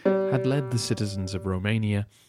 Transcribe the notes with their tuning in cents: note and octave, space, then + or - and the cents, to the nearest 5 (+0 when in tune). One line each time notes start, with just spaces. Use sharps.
G3 -30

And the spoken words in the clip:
had led the citizens of Romania